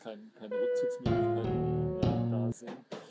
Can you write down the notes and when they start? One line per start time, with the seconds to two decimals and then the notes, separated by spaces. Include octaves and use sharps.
0.51 B4
1.06 A2 G#3 F4
1.44 D#1 F#3
2.02 A#2